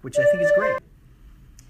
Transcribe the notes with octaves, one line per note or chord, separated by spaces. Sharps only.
D5
D5
C5